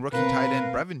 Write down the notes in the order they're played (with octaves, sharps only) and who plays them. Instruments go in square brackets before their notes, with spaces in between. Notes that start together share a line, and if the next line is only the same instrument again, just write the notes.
[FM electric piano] B2 C4 [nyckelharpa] A#4 [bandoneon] B4 [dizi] F5